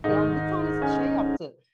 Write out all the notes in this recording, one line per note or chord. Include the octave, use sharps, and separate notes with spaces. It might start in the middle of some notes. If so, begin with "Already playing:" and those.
G#2 D#3 D#4
C#4